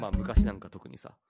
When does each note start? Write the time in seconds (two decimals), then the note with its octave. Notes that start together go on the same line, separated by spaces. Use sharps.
0.13 F#3
0.37 G#3